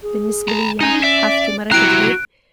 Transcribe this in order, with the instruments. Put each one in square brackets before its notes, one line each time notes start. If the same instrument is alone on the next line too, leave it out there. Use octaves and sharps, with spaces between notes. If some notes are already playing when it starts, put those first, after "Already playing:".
[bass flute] G#4
[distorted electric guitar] A5 A#5
[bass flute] C#4 [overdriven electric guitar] D#4 A#5 [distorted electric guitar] D#5 G#5
[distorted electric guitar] D5 [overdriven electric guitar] E5
[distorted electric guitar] C4 G4 [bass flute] E4 [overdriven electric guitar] F#4 A#5 [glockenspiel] F#6 D7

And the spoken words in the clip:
بالنسبة لي حأفتي مرة كتير